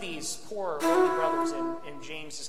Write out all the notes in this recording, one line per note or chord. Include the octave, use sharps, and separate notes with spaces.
E4
F#4
E4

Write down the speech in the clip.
these poor, lowly brothers in, in James's